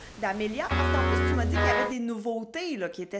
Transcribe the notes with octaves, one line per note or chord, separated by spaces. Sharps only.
E2 F#3 C#4
G#3 B3